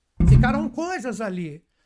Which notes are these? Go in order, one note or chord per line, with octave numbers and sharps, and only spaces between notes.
F3
C3
A3